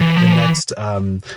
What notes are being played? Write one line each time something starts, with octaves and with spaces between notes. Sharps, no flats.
E3
F3
E3